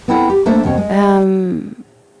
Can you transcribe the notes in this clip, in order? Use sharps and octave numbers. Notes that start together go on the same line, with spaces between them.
B3 C4 E4 A4 F#5
G4
A3 A#3 D4 A4 C5 E5
D#2 B2 C4 C#5
G#3